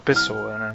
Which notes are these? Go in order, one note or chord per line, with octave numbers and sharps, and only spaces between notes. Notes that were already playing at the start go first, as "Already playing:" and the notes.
C2
F6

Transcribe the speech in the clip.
pessoa, né?